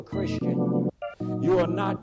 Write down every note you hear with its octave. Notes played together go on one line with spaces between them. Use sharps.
F2 B2 A3 D#4 B5
C3 F3 F#3 A3 B3 D4
D5 F5
A#2 F#3 D#4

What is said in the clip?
a Christian, you are not